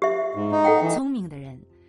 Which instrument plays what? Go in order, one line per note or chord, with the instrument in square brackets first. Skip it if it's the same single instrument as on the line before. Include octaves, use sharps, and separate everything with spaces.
[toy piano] G4 E5
[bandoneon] G#2
D#4
[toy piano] A4 F#5 G5
[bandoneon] E3